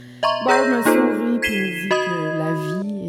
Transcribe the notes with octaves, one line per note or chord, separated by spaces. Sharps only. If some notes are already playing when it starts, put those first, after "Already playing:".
D#5 E5 A#5 C6 C#6
G#4 C#5 A#5 E6 G6 A#6
A#3 D#4 F4 A4 C5
G#6 B6 C7 D#7 E7 G7
F#4 D#5 B5 D#6 G#6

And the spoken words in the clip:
Barb me sourit puis me dit que la vie